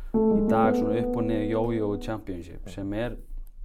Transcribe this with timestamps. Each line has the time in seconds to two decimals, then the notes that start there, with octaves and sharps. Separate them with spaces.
0.14 A3
0.31 G#3
0.48 A3
0.64 B3
0.81 B3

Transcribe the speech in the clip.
í dag svona upp og niður Yo-Yo Championship sem er